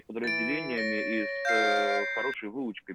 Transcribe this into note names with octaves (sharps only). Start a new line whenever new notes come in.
E3 A6 D7
C#5 A#6
F5 G6 C7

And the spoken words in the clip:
подразделениями и с э, хорошей выучкой.